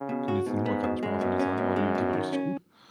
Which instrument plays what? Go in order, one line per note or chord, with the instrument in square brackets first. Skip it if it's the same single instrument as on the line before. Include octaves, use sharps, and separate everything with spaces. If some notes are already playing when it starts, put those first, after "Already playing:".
Already playing: [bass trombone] C#3
[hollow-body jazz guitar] B2
F#4
[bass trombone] G#2 [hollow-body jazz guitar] B2
[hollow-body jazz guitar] B3
B2
[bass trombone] F#2 [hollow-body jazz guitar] G#3
[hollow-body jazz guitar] B2
C#4
B2
G#3
B2
D#3
C#4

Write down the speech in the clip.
kann jetzt die Nummer gerade nicht mehr auswendig sagen, aber die, die war richtig gut.